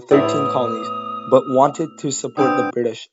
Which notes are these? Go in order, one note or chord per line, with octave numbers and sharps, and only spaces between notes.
A2 B3 E4 C5 D5 D#6 E6 F7
D3 B3 C4 D#6 G6 D7